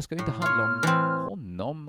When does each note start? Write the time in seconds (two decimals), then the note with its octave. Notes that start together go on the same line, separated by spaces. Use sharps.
0.19 A2
0.42 F4 C#5 F6
0.83 E3 C4